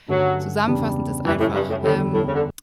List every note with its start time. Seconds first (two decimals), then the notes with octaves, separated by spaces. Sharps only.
0.08 G2 D3 F#3 A3 C#4
0.66 E2 C#3 G3 D4
1.25 F#2 C#3 E3 G3
1.40 A2
1.54 G2
1.69 A2
1.83 E2 A2 D3 G3
2.12 A2
2.27 C#3
2.34 D3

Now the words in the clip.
Zusammenfassend ist einfach, ähm,